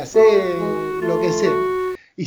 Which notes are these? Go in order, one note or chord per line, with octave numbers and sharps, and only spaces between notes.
A3 F#4
G#3
A3 F4
F#4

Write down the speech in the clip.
haces lo que sea. Y